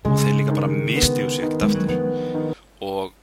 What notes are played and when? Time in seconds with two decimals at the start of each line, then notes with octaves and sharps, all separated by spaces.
0.05 C#3 G#3
0.51 D#3
0.96 B3
1.42 D#3
1.61 G#3
1.74 F#3
1.88 F3 B3
2.34 D#3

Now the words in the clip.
og þeir líka bara mistiðu sér ekkert aftur. Og